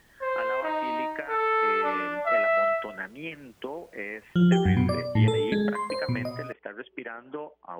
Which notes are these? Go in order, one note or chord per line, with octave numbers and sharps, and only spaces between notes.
C5
D#4
A4
D4
E5
F3
G4
F#2
B2
D5
A2
A4
G#3
C6
C5
B2
D#5